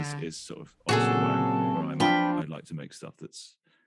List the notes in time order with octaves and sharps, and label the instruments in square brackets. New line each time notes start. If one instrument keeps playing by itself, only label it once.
[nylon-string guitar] A#2 C#3 [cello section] F#3 A#3 C4 [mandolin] F#4 G#4 A4
[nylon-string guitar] F3 D4 F4 [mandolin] B4 G5